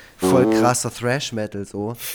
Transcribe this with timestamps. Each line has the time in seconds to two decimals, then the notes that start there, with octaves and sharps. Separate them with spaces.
0.22 F#2
0.44 A2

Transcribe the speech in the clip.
voll krasser Thrash-Metal so.